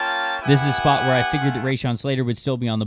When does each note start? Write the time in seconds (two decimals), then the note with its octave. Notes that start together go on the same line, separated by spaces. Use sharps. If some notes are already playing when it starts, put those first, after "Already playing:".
Already playing: A#3 C#4 F4 G5 A5
0.41 B3 E4 G4 F#5 G#5
1.41 A3 F4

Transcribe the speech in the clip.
This is a spot where I figured that Rashawn Slater would still be on the